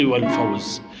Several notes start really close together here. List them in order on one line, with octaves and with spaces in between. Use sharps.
E5 C#4 F4 D#4